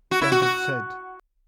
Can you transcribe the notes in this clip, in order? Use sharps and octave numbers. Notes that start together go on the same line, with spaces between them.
F#4
E4
F#4
F#4